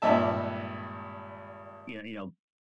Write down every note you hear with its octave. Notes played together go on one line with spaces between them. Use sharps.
G#1 G2 A#2 D#5 E5 A5